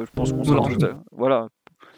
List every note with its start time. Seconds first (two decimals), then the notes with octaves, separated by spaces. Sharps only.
0.17 C3 D#3
0.47 A#2 D3
0.62 G2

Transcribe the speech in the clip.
Je pense qu'on s'en Voilà,